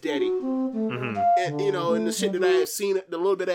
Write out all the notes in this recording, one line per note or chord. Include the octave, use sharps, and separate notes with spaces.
D4
F#4
C4
A3
G#3
F5
D3
A3
G3
F#4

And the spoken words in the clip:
daddy, hmm and, you know, and the shit that I had seen, the little bit I